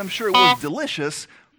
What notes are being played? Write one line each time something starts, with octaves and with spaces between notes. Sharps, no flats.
B3